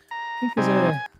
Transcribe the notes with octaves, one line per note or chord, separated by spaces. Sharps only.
A#5
C3 G3 C4 D#4 G#5